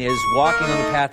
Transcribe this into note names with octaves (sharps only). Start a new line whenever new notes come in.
C#6
A#3 A#4
A3 D#4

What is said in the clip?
is walking on the path